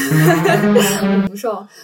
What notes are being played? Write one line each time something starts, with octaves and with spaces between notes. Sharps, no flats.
D#3
E3
F3
G#3
G#3
G3
G3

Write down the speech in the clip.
我不瘦，